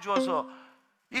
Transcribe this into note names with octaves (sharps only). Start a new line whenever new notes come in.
C4 C5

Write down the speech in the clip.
주어서 이